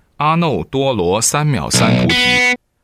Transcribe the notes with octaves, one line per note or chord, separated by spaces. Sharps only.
B1
B3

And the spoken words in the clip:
阿耨多罗三藐三菩提。